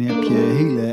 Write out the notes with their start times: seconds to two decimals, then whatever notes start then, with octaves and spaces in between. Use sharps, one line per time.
0.09 A#3 D4
0.18 A3
0.27 G#3
0.35 G3 A3